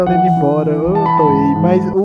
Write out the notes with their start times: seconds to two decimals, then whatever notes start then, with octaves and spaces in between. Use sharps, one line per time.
0.06 E3 F#5
0.37 E3
0.65 E3
0.95 E3 A5
1.06 B5
1.18 A5
1.25 G#2
1.55 G#2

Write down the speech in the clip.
ela indo embora. Ô, Toei. Mas o